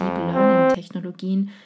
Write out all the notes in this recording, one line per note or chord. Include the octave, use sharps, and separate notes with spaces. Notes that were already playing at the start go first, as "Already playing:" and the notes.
Already playing: F2
E2 C4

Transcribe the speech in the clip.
Deep Learning Technologien